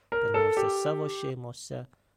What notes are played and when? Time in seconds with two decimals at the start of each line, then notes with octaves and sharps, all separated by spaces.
0.12 A#4
0.34 A4
0.57 G4